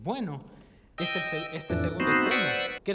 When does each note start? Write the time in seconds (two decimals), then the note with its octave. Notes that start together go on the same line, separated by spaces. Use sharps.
0.98 D#5 G5 E6
1.70 F2 A2 E3 D4
2.00 A3 B3 C4 D#4 F#4 C5
2.31 B4 C5 D5 F#5 C#6 E6